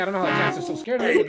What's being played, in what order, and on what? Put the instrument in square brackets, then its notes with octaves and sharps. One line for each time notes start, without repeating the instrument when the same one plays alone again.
[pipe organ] C#3 F3 G#3 [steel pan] D#4
[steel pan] F4
F#4
F4
D#4